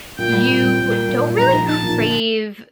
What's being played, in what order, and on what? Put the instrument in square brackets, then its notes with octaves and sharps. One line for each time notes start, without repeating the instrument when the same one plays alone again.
[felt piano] A#2 [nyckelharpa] G5
[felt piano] G3
A#2
G3
A#2
A#3
A#2
A#3
[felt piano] A#1 [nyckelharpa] A#5
[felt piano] D#4
[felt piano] D#4 [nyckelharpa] A5
[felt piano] A#2
D3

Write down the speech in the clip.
you don't really crave